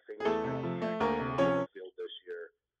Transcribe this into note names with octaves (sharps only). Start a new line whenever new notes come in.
G#4
E2 A3 A4
C3
F3
A3
D2 A#3 A#4
C3
F3 C#4 C#5